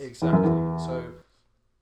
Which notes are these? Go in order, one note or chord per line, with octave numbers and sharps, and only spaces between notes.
E2
F#2
E2